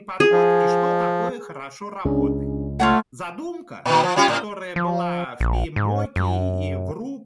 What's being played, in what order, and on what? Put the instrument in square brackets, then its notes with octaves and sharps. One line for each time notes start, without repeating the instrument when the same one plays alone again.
[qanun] G#4
[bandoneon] F3
[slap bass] C#2 [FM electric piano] C#4 D4 G#4
[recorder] A3 [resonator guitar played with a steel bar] F4 C#5 F#5
[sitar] A#2 D#3
F3
G3 C#4 F4
A2
[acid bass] F3
A#1
G#2
F#2